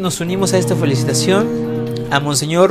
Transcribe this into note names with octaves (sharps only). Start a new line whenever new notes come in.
B2 D#3 A#3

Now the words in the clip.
nos unimos a esta felicitación a Monseñor